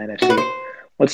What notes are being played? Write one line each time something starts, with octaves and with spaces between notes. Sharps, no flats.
F#4
B4
C5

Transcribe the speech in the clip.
NFC. Let's